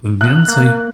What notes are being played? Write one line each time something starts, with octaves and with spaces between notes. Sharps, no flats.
F#6
A#3